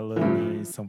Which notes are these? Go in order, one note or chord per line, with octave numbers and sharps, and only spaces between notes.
E3
G2
F3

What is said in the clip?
Lana em São